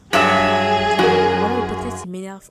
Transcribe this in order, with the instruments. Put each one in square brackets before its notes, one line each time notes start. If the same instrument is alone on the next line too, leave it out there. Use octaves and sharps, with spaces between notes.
[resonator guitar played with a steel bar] G2 F#3 E5 [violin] G#4
[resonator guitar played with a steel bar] F#2 [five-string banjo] F#4 A#4